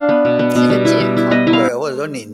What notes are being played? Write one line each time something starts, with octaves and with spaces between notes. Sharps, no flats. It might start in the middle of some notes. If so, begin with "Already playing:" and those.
Already playing: D4 F5
B3
B2
B3
B2
G3
E4
G3
E4
B3 D#5
E4
F5